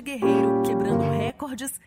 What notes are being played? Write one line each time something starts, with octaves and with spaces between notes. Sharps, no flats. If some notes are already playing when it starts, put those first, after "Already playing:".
A#2 G3 C#4 G4
G2 D3 A#3